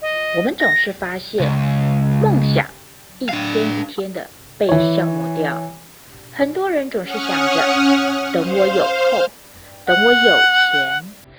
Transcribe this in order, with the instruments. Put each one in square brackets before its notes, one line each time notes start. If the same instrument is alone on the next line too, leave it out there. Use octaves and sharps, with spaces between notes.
[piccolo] D#5
A#6
[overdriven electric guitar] C#2
D4 F5
[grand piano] E3 C#5
[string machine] C#4 F#5 C#6 D#6 F6
C5 F5
[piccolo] F#5